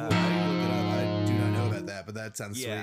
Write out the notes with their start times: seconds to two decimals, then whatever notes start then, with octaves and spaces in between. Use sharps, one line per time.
0.11 G#2 F3 D#4 E5